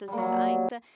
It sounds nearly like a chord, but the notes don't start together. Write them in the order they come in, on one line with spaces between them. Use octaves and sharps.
G3 A#3 F#3